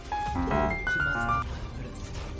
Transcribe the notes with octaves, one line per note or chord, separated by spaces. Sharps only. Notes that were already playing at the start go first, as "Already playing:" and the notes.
G#5
F2
D2
C7
F#6
F6
A#2
D6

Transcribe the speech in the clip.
Últimas palavras.